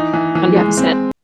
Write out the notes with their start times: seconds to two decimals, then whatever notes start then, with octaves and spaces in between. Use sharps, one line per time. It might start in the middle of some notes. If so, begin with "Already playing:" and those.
Already playing: E3 D#4
0.14 E3
0.35 E3
0.56 G#3
0.77 C4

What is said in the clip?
100 percent.